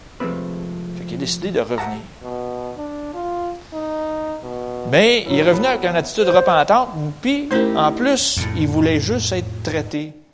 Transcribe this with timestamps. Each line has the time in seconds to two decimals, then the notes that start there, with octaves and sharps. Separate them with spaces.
0.20 C3 F3 G#3 A3 C4 B4
1.78 G4 E5 F#5 A5 A#5
2.23 B2
2.77 D4
3.14 F4
3.74 D#4
4.43 B2
5.26 A2 F#3
5.53 B3 A4 B4
6.19 C5
7.51 A3 C#4 D#4 E4 G4 A#4 C5 C6
8.37 F2 A2